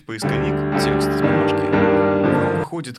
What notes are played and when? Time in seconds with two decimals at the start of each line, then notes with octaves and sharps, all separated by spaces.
0.22 D2 D3 G3
0.72 D2 D3 G3
1.22 G2 D#3 G3 A#3 D4
1.73 G2 D#3 G3 A#3 D4
2.23 G2 D3 F3 A#3